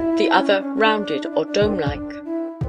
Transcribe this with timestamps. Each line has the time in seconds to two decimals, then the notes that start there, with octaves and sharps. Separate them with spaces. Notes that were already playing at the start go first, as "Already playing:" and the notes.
Already playing: E4
0.35 C#4
0.48 D4
0.60 C#4
0.76 C#4
0.83 D4
1.23 E4
1.30 D4
1.46 D4
1.62 D4
2.25 E4